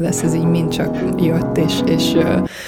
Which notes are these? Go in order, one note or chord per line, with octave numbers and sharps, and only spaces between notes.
E1
B2
E2
E1
C#2
F#3
B2
C#2
F#2
B3
E3
F#2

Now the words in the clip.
lesz, ez így mind csak jött, és, és